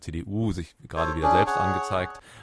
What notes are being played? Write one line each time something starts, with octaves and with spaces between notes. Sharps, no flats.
A4 C5 C#5
C#4 D4 G#4
G#4 C#5 F#5